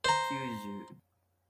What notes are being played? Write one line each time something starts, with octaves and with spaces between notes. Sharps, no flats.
C5 A#5